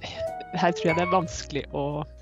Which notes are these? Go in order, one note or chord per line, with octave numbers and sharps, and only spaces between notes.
E5
F#5
A4
B5 C#7
C#6